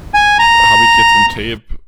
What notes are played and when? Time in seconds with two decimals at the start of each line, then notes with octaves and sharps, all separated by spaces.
0.14 G#5
0.39 A#5